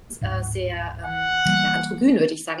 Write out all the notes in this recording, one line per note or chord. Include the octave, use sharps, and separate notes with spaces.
D1 G#2
F#5
E3 G3 A#3